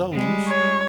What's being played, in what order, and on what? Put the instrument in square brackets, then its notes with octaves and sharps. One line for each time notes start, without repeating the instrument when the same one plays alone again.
[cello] G3 G#3
[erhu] C#5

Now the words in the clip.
alunos.